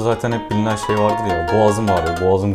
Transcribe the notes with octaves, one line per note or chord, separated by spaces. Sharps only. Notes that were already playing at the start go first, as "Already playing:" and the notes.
Already playing: D#6
G#4
D#4
D#4
G#4 C#6
B5
C#5
A#5
F4
F4
A#4 G#5
C#5
F4 F5
F#5
F4 F5
F5